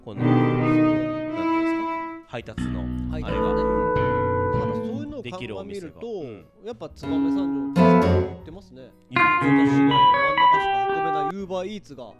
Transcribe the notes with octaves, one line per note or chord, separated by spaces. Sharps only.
B2 D3 D#3 G4
D#4
E4
B1
A1 D#3 A4 B4
F#1 B2 D3
A2 G3 A#3
C#3
F3 F#3 B3 A4 B4 E5
F2 G#3 F#4 C#5
F4
C#3
C#3
B5
C#5
B5
G4
G4